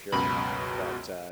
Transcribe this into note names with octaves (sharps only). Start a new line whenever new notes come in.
C#2 F#2 B2 B5